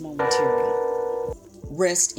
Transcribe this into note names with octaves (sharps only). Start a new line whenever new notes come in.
A#4 B4 D5 F#5 A5 A#5